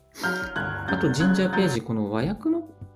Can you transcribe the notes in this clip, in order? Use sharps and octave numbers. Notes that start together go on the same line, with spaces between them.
F#3 F6 G6
G1 F#6 G#6
F#2 G6 A6
C#3 F#6 G#6
F#3 G6 A6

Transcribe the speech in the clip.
あと、ジンジャーページ、この和訳の、